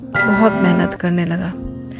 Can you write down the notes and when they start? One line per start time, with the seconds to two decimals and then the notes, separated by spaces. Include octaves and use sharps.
0.15 B2 G3 F6 B6
0.51 D#1 A3 C4